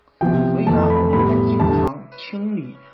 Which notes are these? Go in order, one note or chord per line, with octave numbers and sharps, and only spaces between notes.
C3 F3 B3 G5
F2 E3 A3 A5
B5
A2 G3 B3 B5
E2 D3 G3 B3 A5